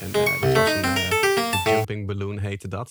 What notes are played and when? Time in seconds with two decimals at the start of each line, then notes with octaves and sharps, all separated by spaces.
0.15 G#3
0.27 C#6
0.43 C2
0.55 A3
0.67 D#4
0.84 C4
0.96 A#4
1.12 A4
1.23 G4
1.37 A#3
1.53 A5
1.66 A2